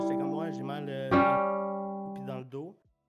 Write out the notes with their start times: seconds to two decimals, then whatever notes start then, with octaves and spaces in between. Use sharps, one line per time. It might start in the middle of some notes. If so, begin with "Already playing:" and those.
Already playing: G3 E4
1.11 G3 C#4 G4